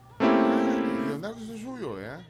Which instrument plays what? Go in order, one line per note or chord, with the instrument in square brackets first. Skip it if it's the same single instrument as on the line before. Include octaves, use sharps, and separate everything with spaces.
[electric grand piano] A3 A#3 C4 C#4 E4 G4